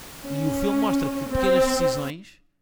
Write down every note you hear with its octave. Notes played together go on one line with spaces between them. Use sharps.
C#4
C4